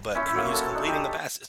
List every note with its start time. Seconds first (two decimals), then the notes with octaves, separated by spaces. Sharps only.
0.15 C#4 E4 C5 E5
0.35 F#3 A#3
0.52 A4 A5
0.74 D4 D#4
0.88 G4